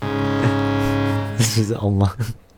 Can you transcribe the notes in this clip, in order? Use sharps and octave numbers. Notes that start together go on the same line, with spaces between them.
G#2 C#3